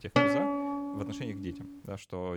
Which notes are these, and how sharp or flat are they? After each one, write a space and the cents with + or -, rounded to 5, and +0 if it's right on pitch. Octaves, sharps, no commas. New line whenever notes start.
C#4 +40